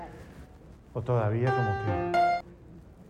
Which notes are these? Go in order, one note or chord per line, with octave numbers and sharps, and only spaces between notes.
G4
F3
F5